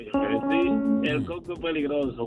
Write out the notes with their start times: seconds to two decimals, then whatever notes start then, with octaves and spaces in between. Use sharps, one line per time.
0.14 C#4
0.43 C#4
0.71 A3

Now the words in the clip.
Sí, el coco es peligroso.